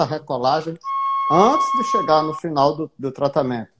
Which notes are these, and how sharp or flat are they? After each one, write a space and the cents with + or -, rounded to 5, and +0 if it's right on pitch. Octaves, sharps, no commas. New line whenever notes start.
C#6 -25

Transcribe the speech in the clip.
a recolagem antes de chegar no final do, do tratamento.